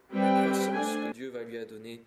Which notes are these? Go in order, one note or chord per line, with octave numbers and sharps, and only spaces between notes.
G3 C4 B4 G5
A3 D4 C5 G#5